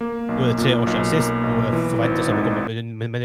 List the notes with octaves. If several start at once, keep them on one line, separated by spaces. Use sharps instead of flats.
A#3
B1
A#2
B1
A#3
B1
E3
G#1
G#2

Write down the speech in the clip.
nå er det tre år siden sist, nå forventes at vi kommer med, med, med